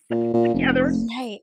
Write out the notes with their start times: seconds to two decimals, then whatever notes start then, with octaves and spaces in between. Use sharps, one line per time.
0.10 A#2
0.34 A#2
0.54 F1